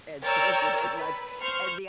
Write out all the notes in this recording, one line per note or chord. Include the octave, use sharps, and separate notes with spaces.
A#4 C#5 D5 G5 A#5 E6
B4
C5 C#6 F6